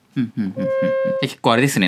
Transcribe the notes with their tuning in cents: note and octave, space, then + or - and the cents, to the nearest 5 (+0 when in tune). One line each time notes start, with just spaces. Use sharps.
C5 +30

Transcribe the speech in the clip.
うんうんうんうんうん。で結構あれですね。